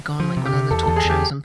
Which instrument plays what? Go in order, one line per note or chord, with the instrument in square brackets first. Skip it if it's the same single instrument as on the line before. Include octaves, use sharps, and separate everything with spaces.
[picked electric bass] F3
C3
[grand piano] G4
[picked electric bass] C3
[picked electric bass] E2 [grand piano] A4
[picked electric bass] E2 [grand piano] A4
[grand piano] G#4
[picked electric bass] E2
[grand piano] G4